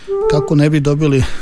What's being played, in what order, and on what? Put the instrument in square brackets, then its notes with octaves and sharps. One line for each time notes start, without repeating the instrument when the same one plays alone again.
[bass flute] G4
A4
G4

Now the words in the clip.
kako ne bi dobili